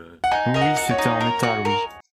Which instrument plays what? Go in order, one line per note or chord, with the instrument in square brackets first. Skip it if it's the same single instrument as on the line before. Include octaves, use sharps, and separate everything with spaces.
[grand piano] F#5
[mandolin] D#4 [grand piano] G#5
[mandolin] A#4 [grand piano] D#5
[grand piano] F#5
[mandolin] F#4
[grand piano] C#5
[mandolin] D#4
A#4
F#4
A#4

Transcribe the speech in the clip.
Oui, c'était en métal, oui.